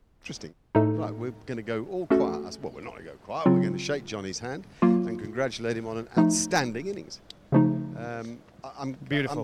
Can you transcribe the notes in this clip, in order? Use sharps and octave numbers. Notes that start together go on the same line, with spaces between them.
A2 A3 D#4 A4
A3 C#4 F#4 A4
C#3 F#3 C4 F4
F#3 A#3 F4
F3 A3 D#4
C#3 F3 A3 D#4